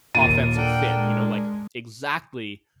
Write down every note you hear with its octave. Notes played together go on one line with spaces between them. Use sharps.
D#2 A#2 A#4 A6 D#7
D4 A4 A#4 F#5 G5
G#3